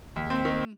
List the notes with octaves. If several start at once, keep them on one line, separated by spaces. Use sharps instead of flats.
D#2
C4
D#3